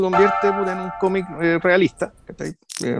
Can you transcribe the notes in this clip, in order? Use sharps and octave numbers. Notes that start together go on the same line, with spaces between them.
D5 F5 G5 A5 D#6 E6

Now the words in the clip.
convierte puta, en un cómic eh, realista, eh,